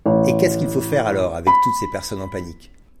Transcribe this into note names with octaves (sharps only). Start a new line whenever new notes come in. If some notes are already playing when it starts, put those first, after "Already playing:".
A1
B5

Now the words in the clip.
et qu'est-ce qu'il faut faire alors avec toutes ces personnes en panique?